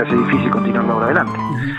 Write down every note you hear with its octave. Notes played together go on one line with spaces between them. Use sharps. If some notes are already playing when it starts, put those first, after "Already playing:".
Already playing: D3
G2 D#6
D6
C#6
G2 D6
G3 D6
E3
A2 D6
C#6
A2 C6
B5